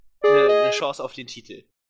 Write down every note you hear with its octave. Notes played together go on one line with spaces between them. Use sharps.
G#4 D5
D#5